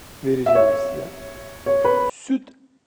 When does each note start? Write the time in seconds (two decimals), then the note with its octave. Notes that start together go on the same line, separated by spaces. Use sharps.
0.46 E5
0.55 C#5
1.66 C#5
1.84 B4